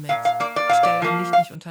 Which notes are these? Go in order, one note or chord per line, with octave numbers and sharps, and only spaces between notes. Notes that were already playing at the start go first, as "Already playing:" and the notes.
A#2 F5
F5
A#3 D5
D5
A#2 F5
D5
F3 A#3
F5